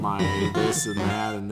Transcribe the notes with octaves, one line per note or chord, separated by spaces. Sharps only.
F#2 B5 A#6
F4 F#4
A6
G2 F#3
F5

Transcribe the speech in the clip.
My this and that and